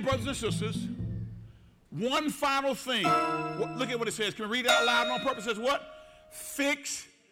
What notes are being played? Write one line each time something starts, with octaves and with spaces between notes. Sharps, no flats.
G2 B2 G#3
C2
A2 E3 F#3
D#3 F#3 A#3 B3
F#1 C2 A2 F3
D#3 E4 F5 E6 E7
D#5 F5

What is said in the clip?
brothers and sisters, one final thing. Look at what it says. Can we read it out loud on purpose? It says what? Fix